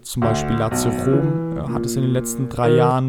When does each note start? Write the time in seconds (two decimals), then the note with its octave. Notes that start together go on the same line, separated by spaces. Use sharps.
0.22 D2
0.71 B1
1.12 E3
1.67 A#2
2.63 D#3